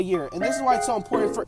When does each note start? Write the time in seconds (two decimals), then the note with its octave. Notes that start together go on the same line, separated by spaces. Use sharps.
0.14 D6
0.41 C#4 D#5 E5 G6 C7
0.71 G#4 F5 G5 F#6
1.13 A#3 C#4 F4 G#4 A4 B4